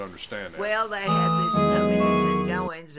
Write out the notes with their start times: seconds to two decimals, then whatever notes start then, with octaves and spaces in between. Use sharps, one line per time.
1.07 E3 A3 D#6
1.53 E2 D#3 F#3 G#3 B3 G#4
2.00 A#4 E5 C#6